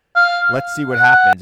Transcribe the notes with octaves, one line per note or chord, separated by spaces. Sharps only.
F5
F#5